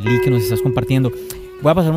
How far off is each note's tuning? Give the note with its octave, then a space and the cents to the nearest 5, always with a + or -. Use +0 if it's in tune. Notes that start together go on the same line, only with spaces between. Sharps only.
F#4 +5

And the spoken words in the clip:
Lee, que nos estás compartiendo. Voy a pasar un